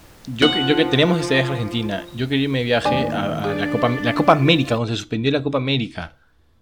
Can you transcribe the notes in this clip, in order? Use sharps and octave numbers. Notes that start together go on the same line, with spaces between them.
F3 F#5
D#2 A2 D#3 D4 C5 G#5
D4 G#4 D5
F4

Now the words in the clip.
yo que, yo que teníamos este viaje a Argentina, yo quería irme de viaje a, a la Copa la Copa América, cuando se suspendió la Copa América.